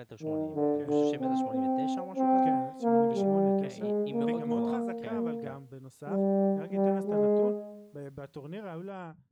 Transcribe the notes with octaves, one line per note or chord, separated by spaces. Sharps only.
D#3
D3
D3
C4
C4
C4
A#3
G3
G#3
A#3
A#3
A#3
G3
G3
G#3